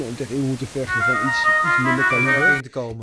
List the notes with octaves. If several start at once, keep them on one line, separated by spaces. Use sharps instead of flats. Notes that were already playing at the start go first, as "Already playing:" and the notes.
F#4
F5
D#5
A#5
D#5
F4
E4
F#4
D6
D#4
F#5